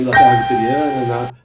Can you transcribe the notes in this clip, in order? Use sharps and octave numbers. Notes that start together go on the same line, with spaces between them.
G5 G6 A#6